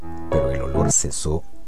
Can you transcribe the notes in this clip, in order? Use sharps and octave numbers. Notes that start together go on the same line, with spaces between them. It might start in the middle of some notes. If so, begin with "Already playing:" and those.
Already playing: E2
C#5
C#3 E3 A3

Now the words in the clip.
Pero el olor cesó,